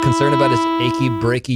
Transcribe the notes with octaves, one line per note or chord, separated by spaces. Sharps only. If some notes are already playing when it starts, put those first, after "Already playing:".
Already playing: E4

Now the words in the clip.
concerned about his achy, breaky